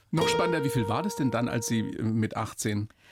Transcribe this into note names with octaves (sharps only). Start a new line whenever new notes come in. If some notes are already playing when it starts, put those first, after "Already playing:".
A#4 A#5